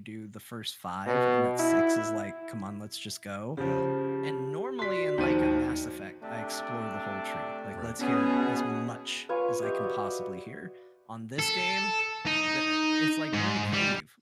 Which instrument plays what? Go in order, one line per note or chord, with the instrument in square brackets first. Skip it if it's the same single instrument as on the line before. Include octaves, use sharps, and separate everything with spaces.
[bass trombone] B2
E4
[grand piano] C#3 F3 [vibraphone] G4
[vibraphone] F#4 D5 [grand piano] C6 B6
[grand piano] D#2 F3 D#7 [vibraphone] D#4 F#4
[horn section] C3 A3 D4
[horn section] B2 G#4 [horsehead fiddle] B3 [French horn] C#4
[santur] F4 B4 C#5 G#5
G4 C#5 D#5 E5
F#4 D5
[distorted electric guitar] A4
D#4
G#2
G3